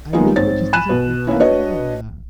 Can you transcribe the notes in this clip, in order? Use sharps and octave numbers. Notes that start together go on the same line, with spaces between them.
D#3 F3 G#3 A#3 B3 D#4
G#2 C4 C#5 A6
G#5 B5 F#6 D#7 E7
B2 B4
A#3 B3 C#4 E4
D4 F#4 B4 C#5 D#5